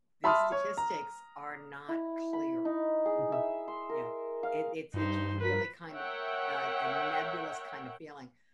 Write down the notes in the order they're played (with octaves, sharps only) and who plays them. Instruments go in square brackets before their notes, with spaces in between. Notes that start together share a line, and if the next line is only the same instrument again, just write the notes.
[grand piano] E5 A5 B5 C6 D#6 F6
C#5
A#5
[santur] E4
B5
D#4
G#4
E5
C6
A#4
F5
[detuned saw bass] G2 [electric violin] D#4 C5
[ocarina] A#4 [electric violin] B4 B6
[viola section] A#4 C#5 E5 F#5 G5